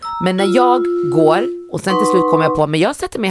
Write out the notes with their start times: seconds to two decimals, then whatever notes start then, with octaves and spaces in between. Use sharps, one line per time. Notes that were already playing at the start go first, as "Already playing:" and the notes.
0.03 A#5 E6
0.38 F4 E6
1.88 D#4 B4 F#5 C6 C#6